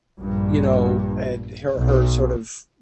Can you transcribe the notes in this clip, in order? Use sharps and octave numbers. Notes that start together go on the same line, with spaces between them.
A#1 G2
B1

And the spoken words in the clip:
you know, uh, her her sort of